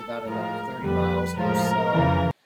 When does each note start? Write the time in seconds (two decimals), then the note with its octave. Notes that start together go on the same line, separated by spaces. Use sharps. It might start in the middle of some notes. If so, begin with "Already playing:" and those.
Already playing: A4
0.26 A2 F3 G#3 A#4
0.81 F2 D3 G3 B4
1.37 A2 F3 G#3 A#4
1.92 F2 C#3 E3